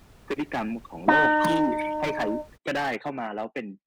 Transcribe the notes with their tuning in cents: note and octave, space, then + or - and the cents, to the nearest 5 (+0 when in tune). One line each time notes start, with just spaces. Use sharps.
D#4 -35